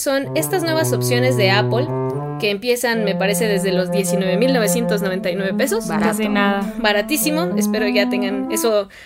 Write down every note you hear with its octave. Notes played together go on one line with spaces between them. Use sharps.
C3
D3
D3
C3
B2
C3
D3
F3
A3
F3
F3
G#3
A3
G#3
A3
C4
B3
G#3
A3
A3
F3
G#3
B3
C4
E4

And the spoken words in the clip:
son estas nuevas opciones de Apple que empiezan, me parece, desde los 19.999 pesos. Barato. Casi nada. Baratísimo, espero ya tengan eso